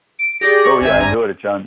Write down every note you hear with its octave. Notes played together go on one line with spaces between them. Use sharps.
D7
G4 G#4 D5 A#6
C#6
G#1 C4 E5 G#5
G2 A#5 D#7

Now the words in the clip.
Oh yeah, I enjoyed it, John.